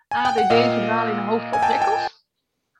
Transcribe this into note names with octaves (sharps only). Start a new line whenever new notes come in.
G#5
G5
F#5
A#2 D#5 F5
G#5
G5 A5
G5 A5